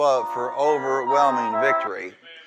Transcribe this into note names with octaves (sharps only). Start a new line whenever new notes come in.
B3 D4 F4 A#5
G3 A#3 D4 G4 B5
G#3 C4 D#4 A#5
C4 E4 G4 E5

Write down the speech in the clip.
up for overwhelming victory,